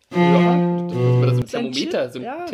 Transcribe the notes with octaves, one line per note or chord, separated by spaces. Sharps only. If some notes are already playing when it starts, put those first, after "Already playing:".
F3
B2